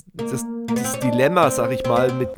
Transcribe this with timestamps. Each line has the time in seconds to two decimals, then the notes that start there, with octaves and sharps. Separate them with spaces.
0.19 A#3
0.68 A#3
0.76 B3
0.85 C4
0.94 C#4
1.02 D4
1.43 C4
1.84 C4
1.96 B3
2.09 C4